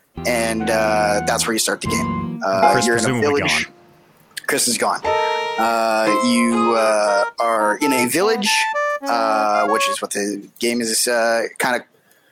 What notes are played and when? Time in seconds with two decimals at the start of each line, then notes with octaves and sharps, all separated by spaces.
0.17 E2 F4 G4
0.60 E3 A#3 C#4 F#5
1.85 C2 F#2 E3 F#3 A3 A#3 B4 C6
2.62 F4 C5 F5 G#5
5.04 A4 A#4 D#5 A5
6.06 E4 C5 C6
6.51 G#4 D#6
7.07 A#4
7.39 C6
7.59 D#4
7.81 A4
8.20 B3
8.46 A5
8.75 D5
9.02 C#4
9.54 F5
9.67 C#5